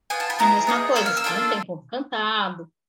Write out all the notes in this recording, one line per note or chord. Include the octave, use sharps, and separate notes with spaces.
B3 D4 F4 G#5
A5
B5
B3 E4 G#4 A#5
B3 D#4 G#4
A#3 C#4 E6
F6
E6
A#3 D4 F4 A4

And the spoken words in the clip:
a mesma coisa. Assim, não tem ponto cantado,